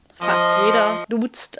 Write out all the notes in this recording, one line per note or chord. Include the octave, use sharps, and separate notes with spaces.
F3 D#5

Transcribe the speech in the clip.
fast jeder duzt.